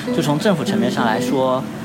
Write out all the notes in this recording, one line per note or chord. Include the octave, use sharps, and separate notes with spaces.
B3 B4
G3 G4
F4
A3 A4
B3 B4
C4